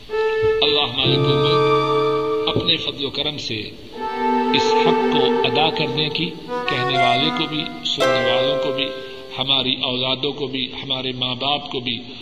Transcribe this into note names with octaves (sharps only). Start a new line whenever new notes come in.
A4
C#3 D#4 F4 A4 D6
B3 G4 A4 A#4
B3
F#4
F5
B3
G4 C5 E5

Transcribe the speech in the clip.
اللہ مالک الملک اپنے فضل و کرم سے اس حق کو ادا کرنے کی، کہنے والے کو بھی، سننے والوں کو بھی، ہماری اولادوں کو بھی، ہمارے ماں باپ کو بھی،